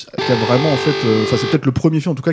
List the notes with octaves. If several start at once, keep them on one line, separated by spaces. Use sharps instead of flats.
G4 A4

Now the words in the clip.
qui a vraiment en fait, euh, enfin c'est peut-être le premier film en tout cas